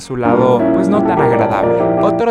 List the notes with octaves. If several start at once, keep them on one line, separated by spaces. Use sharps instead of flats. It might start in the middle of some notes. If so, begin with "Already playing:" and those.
A#2 G3 A#3 D4
C#4 E4
A#2 G3 E4 G4
A4
G4 A#4
D5
A4 C#5
A#2 F3 A#4 D5
E4 G4
E4 G4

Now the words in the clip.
su lado pues no tan agradable. Otro